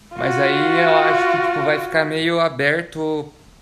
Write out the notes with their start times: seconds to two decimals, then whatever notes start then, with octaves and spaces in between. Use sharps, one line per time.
0.17 F4 F#4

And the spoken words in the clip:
Mas aí eu acho que tipo vai ficar meio aberto,